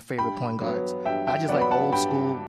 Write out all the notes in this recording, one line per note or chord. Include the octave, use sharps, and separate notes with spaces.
G2 G5 B5
F#3 B3
G2 E5 G5
E5 G5
F#3 B3 D5 F#5
B5
F#5 A5
G2 G5 B5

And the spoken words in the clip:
favorite point guards. I just like old school,